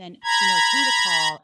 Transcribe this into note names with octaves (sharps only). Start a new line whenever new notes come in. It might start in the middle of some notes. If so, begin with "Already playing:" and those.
A#5 B5 G#6